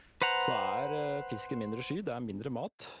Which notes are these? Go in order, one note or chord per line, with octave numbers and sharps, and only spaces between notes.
B4 C5 F#5 A#5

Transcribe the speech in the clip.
så er eh, fisken mindre sky, det er mindre mat.